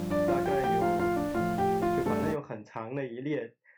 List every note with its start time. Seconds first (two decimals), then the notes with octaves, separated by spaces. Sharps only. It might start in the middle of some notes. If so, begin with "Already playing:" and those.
Already playing: G2 F3
0.10 D4 D5
0.28 F4 F5
0.46 G4 G5
0.64 A2 F3 G4 G5
0.81 F4 F5
1.00 F4 F5
1.16 D4 D5
1.34 A2 F3 F4 F5
1.58 G4 G5
1.82 F4 F5
2.06 G2 G3 A3 A4